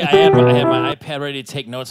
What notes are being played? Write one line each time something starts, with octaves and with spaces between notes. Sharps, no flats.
G4
B2
E4